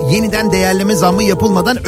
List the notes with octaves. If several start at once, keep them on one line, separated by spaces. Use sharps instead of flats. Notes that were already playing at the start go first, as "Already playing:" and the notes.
Already playing: E3 A3 C4 A4 B4
G#4 A#4
C3 E3 G3 A4 B4
G#4 A#4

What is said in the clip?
yeniden değerleme zammı yapılmadan